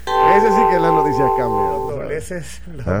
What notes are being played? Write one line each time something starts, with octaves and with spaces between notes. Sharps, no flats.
G4 A4 B4 G5 A5 C6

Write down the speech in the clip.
ese sí que las noticias cambian. Los dobleces los ¿Ah?